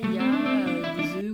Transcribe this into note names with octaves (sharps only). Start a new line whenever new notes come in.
A3
C4
D4
C4
D4
E4
D4